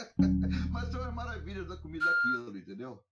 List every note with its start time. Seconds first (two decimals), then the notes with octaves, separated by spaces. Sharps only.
0.19 D#1 F#3 C#4
2.01 F6